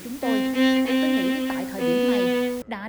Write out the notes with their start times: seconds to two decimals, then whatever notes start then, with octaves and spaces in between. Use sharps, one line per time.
0.23 C4
0.54 C4
0.86 C4
1.79 B3